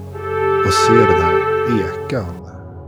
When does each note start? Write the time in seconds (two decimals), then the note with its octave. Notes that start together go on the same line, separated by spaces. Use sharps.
0.15 G4 A4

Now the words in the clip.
Och ser den här ekan